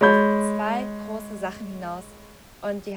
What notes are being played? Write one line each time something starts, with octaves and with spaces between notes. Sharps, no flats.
G#3 C#5 B5 G6